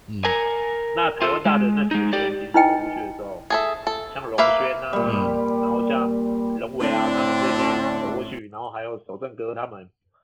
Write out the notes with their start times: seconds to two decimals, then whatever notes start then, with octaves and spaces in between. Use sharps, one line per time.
0.25 A#4 G#5
1.22 F4 A4
1.45 G#3
1.91 G#3 D#4
2.13 G4 D5
2.54 D#4 E4 B4 D#5 G5 G#5
3.50 G#4 A4 E5
3.87 A4
4.38 A#3 B4 E5 F5
4.93 A#2 G3
6.81 A2 D3 C4 D4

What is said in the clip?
嗯。那台湾大的那几个球员，其实走出去的时候，像荣轩啊，嗯，然后像龙伟啊，他们这些走过去，然后还有守正哥他们